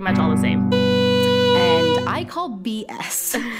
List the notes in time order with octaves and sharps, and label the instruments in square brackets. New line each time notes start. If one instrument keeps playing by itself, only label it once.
[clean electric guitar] G2 B2
[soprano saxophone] B4